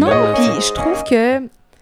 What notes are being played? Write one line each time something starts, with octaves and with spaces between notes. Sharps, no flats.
C#5
G#2 D#5
D#3 A#3 C#4
G#2
D#3 A#3 C#4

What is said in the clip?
non, puis je trouve que,